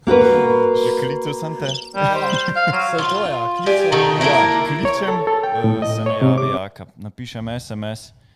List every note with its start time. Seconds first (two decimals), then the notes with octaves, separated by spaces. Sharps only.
0.07 A#3 F#4 A#4 B4
1.96 G3
2.15 C5
2.56 F5
2.73 F#3
2.98 F4
3.66 G4 D5 G#5
3.92 D#3 A3 F#4 A#5
4.21 A#3 D4 E4 A#4
4.85 C#5
5.08 A4
5.27 A4
5.43 G5
5.64 A2
5.82 D#5
6.06 C#5
6.22 C3
6.38 D6